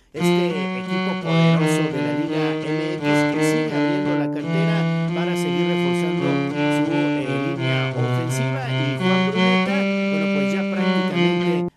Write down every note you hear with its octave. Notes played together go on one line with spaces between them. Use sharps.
F3
F#3
F#3
E3
D#3
D3
D#3
D#3
D3
D#3
D3
E3
F3
C#3
D3
D3
C#3
C3
B2
C3
C3
F#3
F#3
G3
F#3
F3